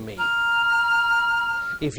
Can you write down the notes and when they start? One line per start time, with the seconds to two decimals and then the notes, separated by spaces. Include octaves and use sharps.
0.18 A#5 F6